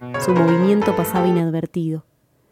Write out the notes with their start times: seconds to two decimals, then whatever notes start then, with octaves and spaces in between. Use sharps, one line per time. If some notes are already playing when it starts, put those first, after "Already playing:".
Already playing: B2
0.14 C#3 C#5
0.22 C5
0.29 B4
0.36 C#4 A#4 C5
0.48 A#4 C5
0.59 F3
0.81 G2 A4 B4
1.04 A3
1.16 G4 A4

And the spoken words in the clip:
su movimiento pasaba inadvertido.